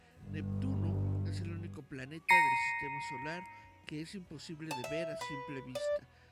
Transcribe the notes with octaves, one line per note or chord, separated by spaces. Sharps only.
G1 G2
A#5 A#6 C7 C#7 D#7
A5
E5
B4
D5